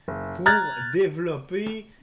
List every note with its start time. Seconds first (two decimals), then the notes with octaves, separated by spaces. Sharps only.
0.08 F#1
0.46 A#5 F6 F#6 G#6 A6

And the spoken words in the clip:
pour développer